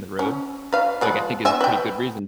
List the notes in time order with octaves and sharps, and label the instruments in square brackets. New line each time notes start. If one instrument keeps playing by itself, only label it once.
[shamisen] C#4
B4 F5
F3 G#3 B4
B3 E5 G#5
B4 G5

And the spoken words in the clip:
the road. Like I think is a pretty good reason